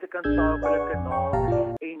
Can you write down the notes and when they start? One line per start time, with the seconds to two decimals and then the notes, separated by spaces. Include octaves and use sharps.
0.24 A1 D4 G#4 E6 G6 G#6
0.62 B4 D5 F#5 G#5 C#6
0.94 F2
1.11 G5 C#6
1.33 G1 A#2 G4 F5 A5 A#5
1.48 F4 D5